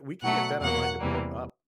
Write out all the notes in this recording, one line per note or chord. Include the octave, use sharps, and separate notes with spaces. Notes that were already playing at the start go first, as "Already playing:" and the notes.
B2 F#3 A3 F#5
E2 B2 F#3 A#3 F#5
E2 C3 E3 G3 A#3